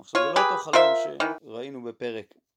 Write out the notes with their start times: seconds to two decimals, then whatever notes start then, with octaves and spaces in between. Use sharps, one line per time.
0.15 F4 C#5
0.36 G4 G#4 B4
0.73 F4 A#4 C5 E5
1.20 D#3 E3